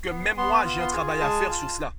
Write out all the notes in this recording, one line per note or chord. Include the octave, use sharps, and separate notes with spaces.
B3
B3 C6
F4
C6
G#4
G#3 A5
F4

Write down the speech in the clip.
que même moi, j'ai un travail à faire sur cela.